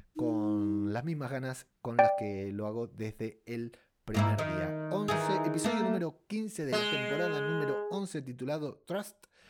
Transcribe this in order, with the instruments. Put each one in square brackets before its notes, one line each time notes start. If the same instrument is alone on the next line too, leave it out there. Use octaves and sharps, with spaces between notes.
[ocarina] D#4
[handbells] D5 G5
[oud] G#2 A#3 E4
D#3
D#3 E3 G#4
A3 A#3
[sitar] G#3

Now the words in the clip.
con las mismas ganas con las que lo hago desde el primer día. 11, episodio número 15 de la temporada número 11 titulado Trust,